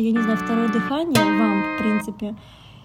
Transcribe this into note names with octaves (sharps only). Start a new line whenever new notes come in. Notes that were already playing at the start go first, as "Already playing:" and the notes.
F#3 D4 A4
D#4 C5 D#5